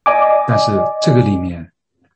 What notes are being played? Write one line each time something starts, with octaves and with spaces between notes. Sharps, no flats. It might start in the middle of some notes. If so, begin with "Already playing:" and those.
D5 D#5 G#5 D6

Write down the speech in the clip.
但是这个里面，